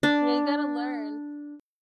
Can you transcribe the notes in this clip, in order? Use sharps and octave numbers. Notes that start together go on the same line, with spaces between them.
D4